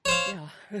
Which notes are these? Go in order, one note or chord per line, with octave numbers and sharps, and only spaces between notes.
C5 C#5 F5